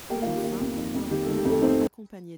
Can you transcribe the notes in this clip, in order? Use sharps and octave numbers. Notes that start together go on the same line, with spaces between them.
A#3 G4 G5
F4 F5
D#3
G4
A#3 F4
F2
D#4
F2
D#3 G4
A3 A4
D#3
G4
F2 A3 A4
C4 D#4 C5